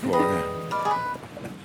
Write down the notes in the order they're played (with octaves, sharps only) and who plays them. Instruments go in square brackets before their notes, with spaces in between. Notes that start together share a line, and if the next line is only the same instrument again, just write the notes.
[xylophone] G#4 B4 D5 G5 B5 [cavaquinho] D#5
[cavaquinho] D5 [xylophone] D#5 B5 F6
[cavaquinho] G#4
B4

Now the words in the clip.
kvar.